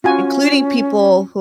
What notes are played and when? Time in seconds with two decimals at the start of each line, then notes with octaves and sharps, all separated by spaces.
0.04 C#4 F4 F#4 G#5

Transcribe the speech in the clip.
including people who